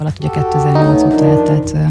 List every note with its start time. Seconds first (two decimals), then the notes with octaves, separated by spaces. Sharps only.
0.20 F#4 G4 A4
0.75 F#3 A3 B3 D#4
1.08 D#3 F3 D4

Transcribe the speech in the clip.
alatt, ugye 2008 óta eltelt